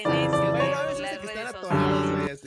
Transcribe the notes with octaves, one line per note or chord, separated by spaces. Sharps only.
F2 C#3 E3 D5
D5
C#5
F#2 D3 G3